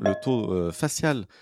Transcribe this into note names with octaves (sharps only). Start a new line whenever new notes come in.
D#5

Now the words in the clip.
Le taux euh, facial